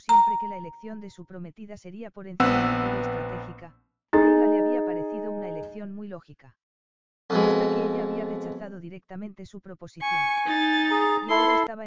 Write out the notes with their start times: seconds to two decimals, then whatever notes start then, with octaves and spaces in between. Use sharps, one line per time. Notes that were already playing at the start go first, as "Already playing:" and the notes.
0.09 A#5
2.40 A#1 B3 C4 B4 F#5 E6
4.13 D#4 G#4 D#5 A6
7.30 F2 B2 G#3
10.02 G#5 C#6
10.46 D#4 A6
10.91 G#4 A#5
11.30 E4 A4 C6